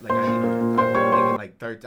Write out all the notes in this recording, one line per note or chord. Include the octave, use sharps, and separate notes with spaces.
A#2 C5 C6
A#2
A#3
A#2
A#2 C5 C6
G3 C#5 C#6
A#2 C5 C6